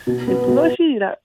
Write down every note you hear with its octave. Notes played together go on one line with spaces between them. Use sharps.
B2
B3
B2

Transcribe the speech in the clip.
el pueblo decidirá.